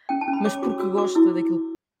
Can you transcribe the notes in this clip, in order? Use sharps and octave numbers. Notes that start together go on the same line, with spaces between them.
C#4 G5
A5
C#4
B5
C#5 D6
F#4 D6
F#4 E6
F#4 D6
E4 E6